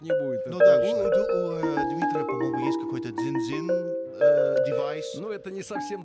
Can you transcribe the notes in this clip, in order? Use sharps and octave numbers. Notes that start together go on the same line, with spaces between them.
C5
A#4 D5
A#4
C5
A#4
E4
D4
D4
A#4
G4
E4
D4
F4
E4
E4
E4
G4
C5
A#4 D5
C5
C5
A#4
D4